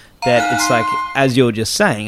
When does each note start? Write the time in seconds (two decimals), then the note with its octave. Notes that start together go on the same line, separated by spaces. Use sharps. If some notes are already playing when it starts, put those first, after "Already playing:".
0.22 F5 A#5
0.36 D#4 F6 F#6
0.59 A#5 C6 C7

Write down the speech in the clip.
that it's like as you're just saying.